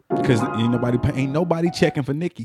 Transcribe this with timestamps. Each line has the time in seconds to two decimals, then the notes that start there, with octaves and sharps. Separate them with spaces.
0.10 B2 D3 F#3 G#3 C#4 F4
0.38 G#5 B5 C6 D#6 F6
0.73 A#1
1.66 F#5